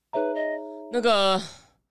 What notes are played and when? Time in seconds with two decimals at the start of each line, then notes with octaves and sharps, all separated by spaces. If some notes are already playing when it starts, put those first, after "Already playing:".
0.13 D#4 G#4 B4 C#5 E5 A#5
0.34 D#5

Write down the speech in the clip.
那个、